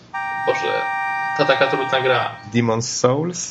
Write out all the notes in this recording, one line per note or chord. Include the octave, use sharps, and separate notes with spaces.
G5 A#5 D6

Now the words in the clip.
Boże, ta taka trudna gra. Demon's Souls?